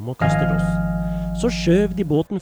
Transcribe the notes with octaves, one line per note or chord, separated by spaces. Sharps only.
G#1 F3 D#5 F5 G#5 F6